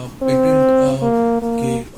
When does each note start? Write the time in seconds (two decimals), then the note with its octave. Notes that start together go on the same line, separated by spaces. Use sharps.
0.22 C4
1.02 A#3
1.42 A#3